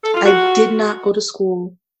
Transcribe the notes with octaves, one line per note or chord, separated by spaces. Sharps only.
A4
F4
F#4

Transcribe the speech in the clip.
I did not go to school